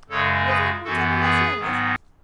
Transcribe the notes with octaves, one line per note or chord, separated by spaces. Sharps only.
F#2 C#3 G#3 A4 C#5
G#4 B4
F#2 E3 B3 F#4 A4
G#4 B4
G#2 D#3 F#3 B3